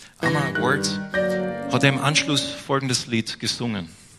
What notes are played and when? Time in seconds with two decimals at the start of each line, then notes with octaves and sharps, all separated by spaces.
0.23 G2 E3 A#6
0.55 D#3 G3 F#6
1.14 G1 E2 F#3 A#3 D5 G6 A#6
1.62 C#4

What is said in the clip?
AMA Awards, hat er im Anschluss folgendes Lied gesungen.